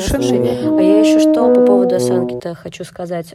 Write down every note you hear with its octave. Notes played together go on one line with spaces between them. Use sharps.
B2
D#4
B3
B2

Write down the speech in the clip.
Совершенно Слушай, верно. А я еще что по поводу осанки-то хочу сказать.